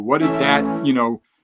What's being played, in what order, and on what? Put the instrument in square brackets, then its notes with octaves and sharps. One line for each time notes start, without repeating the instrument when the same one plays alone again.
[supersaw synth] E3 A3 C#4 E5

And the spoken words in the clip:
What did that, you know,